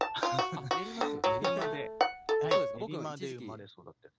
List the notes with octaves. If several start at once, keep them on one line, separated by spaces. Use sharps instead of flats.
A5
F4
F#4
F#4
D3
F#3
C#4
A3
F#5
A4
C#5